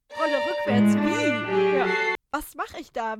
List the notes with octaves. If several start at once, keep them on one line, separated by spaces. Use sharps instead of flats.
D5 A#5
A2 G#3
D4
F#3 G4 G#4
F#4 A4 C7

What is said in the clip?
Rolle rückwärts, wie? Ja. Was mache ich da?